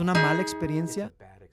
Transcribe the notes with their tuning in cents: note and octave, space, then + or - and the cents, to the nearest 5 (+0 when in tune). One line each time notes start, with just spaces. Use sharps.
D#4 +35 G#4 +0